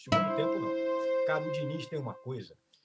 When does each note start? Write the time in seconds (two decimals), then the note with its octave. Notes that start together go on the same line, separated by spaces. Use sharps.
0.12 E4 C5